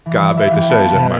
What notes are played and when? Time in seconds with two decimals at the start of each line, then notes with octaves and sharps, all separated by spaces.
0.06 E3
0.21 E3
0.37 E3 E5
0.48 E3 F5
0.58 G5
0.69 B3 A5
0.85 B3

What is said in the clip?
KBTC, zeg Ja, maar.